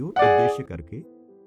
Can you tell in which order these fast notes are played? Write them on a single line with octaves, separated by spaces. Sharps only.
F#5 D5 G#4